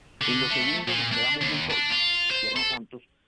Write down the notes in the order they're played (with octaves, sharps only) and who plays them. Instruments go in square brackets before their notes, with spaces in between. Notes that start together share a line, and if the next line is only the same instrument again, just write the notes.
[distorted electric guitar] D3
A3
A#2
D4
D#2
D4
F4
C5
A4